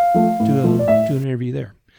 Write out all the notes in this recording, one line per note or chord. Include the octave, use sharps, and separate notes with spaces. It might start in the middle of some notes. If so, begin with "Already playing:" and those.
Already playing: F5
F3 A3
A2
F3 A3
D5
A2 E5